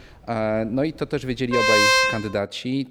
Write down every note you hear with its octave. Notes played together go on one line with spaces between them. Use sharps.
C5